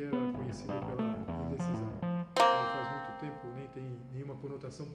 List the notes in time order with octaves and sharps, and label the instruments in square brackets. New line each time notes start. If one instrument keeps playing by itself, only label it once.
[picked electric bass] B3
G1
G1
G2
A1
A3
F#1
E2
F3
A2
D#1
F3
[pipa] A#3 C4